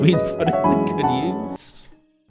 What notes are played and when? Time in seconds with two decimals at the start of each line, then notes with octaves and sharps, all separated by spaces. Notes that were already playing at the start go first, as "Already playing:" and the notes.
Already playing: F#2 E3 G#3 C#4
0.13 B4 D#5
0.39 E5
0.46 F#5
0.53 C#5 E5
0.64 F#2 E3 G#3 C#4 G#5 B5
1.03 F#5 A5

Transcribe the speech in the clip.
we'd put it to good use.